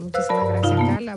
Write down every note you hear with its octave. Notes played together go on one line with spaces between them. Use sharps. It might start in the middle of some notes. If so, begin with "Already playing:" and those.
B4 C5 F5 E6 F#6
A#4 D5 A5 B5
G2
C3 D#4 F4 F5
A#3 B3 A5